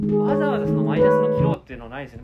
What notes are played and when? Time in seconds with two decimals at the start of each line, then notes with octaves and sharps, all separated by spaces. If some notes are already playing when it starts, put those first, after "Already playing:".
Already playing: D#3 G#3
0.09 G#4
0.28 C#5
0.65 D#3 A3
0.96 B4
1.01 C#5
1.38 C#3 E3